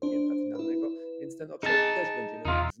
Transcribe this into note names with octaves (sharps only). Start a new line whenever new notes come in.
D4 C5
E4 B4
D#4 G#4 G#5 A5
E2 B2 D#4 F4 E6